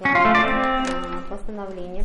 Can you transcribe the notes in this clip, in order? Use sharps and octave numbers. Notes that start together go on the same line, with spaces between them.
C#4
F4
A3
D5
C4